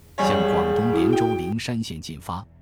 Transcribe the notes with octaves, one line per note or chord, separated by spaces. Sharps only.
E1 G3 G#4 C#5 G#5 C#6
E4 F#4
G5